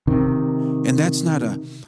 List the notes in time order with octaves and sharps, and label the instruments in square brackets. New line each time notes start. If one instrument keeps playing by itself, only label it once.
[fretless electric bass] C3 D#3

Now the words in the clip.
And that's not a